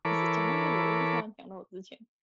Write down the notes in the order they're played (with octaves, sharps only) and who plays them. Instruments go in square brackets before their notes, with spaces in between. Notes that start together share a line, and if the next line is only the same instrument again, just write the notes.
[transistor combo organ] E3 A4 A#4 C#5 B5 D6